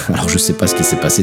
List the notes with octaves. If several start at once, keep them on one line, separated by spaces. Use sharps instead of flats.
A3
C4 F4 F#4 A4 D#5 F#5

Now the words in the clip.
Alors je sais pas ce qui s'est passé.